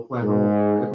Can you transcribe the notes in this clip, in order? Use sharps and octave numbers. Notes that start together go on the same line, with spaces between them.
G#2